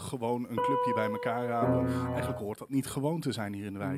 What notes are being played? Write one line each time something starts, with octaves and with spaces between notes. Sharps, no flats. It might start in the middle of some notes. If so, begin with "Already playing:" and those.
B4
F2 B2